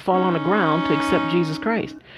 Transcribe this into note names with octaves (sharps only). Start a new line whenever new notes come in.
C#4 D#4